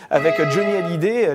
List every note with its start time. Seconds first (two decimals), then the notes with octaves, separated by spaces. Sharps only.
0.15 G#4 E5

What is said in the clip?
avec Johnny Hallyday.